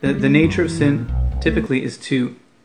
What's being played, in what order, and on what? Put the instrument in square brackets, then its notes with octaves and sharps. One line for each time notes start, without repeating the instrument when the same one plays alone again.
[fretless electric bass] G3
G#3
F#2
E3
A#2
B1
C2
A3